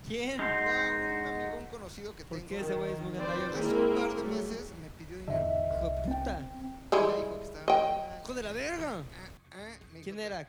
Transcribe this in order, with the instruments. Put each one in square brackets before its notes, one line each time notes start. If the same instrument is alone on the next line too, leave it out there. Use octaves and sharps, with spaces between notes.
[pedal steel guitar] G#3 D#4 F#4 C6 G6
[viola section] D#3
C4 F4 B4 C5 D5
G#3 A#3 C4 E4 G#4 A#4
F#3 G3 A3 G#4
[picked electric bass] E2 G#2 D3 [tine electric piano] D#5 E5
[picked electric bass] C2
[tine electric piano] C4 G5
[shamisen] G3 G#3 E4
D#5 G5